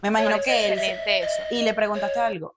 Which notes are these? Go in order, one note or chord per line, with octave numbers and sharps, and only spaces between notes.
C#5
D#5
E5
D#5
C#5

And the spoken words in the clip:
Me imagino que él excelente eso. Y le preguntaste algo.